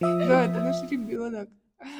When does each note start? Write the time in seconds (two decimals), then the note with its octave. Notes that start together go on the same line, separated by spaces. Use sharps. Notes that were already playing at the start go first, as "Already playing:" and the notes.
0.01 F3 E5 D#6